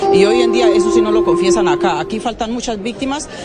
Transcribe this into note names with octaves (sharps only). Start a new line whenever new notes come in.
F4 G4